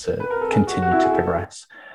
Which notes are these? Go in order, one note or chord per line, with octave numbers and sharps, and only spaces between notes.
B4
A#4
A4
G#4
F#4
F#4
E4
G#4
A4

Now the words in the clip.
to continue to progress.